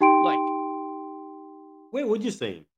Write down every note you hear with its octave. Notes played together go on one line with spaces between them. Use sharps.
D#4 G4 G5 C6 D7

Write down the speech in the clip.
Like, where would you see him?